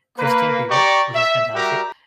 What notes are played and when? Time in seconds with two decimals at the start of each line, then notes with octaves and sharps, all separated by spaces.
0.18 A#3 B4
0.70 G4 D5 A#5 C#6
1.15 E5
1.54 G3 F#4 G4 A#4 E5 A#5